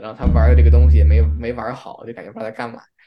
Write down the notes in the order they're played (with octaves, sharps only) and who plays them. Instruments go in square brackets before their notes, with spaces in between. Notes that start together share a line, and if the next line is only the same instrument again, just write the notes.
[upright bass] D2 A3